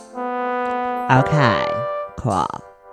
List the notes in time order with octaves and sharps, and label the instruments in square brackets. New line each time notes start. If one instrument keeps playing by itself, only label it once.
[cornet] B3
D5